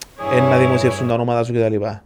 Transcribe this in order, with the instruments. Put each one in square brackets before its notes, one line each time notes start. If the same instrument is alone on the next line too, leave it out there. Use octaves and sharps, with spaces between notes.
[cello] G2 E4 [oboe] G#4 [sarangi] C#5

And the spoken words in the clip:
ε, να δημοσιεύσουν τα ονόματα σου κτλ.